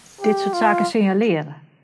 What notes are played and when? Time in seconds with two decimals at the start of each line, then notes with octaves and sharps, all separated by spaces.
0.21 G4
0.53 F4